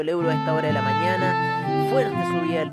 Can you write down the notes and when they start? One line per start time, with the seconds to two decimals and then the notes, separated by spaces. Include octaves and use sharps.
0.20 D3 A3 C4 A4
0.68 A2 G3 A#3 A4
1.17 C3 F3 C4 E4 A4
1.65 D3 A3 C4 E4 G4
2.14 A#2 F3 C4 F4